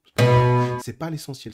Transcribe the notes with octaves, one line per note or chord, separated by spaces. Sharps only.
B2